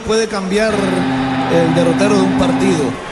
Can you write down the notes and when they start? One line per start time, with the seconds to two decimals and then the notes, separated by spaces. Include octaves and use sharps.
0.70 E2 C3